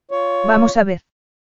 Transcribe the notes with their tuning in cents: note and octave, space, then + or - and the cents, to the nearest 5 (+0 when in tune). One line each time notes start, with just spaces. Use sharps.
F4 +5 C#5 +15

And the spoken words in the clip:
Vamos a ver.